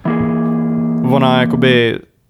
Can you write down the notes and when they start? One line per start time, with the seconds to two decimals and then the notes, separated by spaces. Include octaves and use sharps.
0.05 E3 A#3 G#4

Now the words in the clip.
uh, ona jakoby